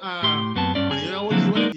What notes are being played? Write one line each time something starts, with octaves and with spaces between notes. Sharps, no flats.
A2 G4 C6
F#2 B3 C4 A5
G2 C#4 D5
G#4
D3 F3 F#3 A#3 C4 E4
G#3 A#3 B3 D#4 A#4 D5